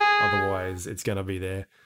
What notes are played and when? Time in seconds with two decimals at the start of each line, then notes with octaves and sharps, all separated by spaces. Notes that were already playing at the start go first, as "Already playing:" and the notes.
Already playing: G#4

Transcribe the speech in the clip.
Otherwise, it's going to be there